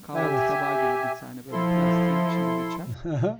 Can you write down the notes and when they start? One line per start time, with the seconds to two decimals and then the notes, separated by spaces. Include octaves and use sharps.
0.15 G4 E5 G#5
1.52 F3 E4 A4 C6